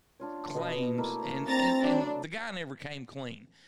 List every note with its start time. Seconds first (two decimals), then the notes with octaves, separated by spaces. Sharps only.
0.20 D4 F4 C#5
0.54 B2 B3 D#5
0.98 A3 A#3 E4
1.47 C4 D4 A#5 B5 A6 A#6
1.82 F#3 D4 C5